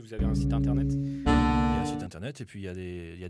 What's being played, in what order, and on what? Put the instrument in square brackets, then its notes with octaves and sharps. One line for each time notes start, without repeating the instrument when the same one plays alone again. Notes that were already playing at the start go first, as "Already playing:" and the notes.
[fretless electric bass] B1 G3 [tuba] C#3
[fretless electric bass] C2 B2 [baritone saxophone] D3 [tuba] A#3